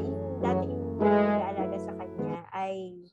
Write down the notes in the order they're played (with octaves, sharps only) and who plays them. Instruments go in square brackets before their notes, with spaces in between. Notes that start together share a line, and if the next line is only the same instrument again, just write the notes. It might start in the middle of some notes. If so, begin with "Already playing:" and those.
Already playing: [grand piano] F#2 E3 A3 C#4 G#4
[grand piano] F#2 E3 A3 C#4 G#4 [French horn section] F#3
[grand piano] F#3 A3 E4 B4 E5 [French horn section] G#3
[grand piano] F#3 A3 E4 B4 E5
D#3 G#3 B3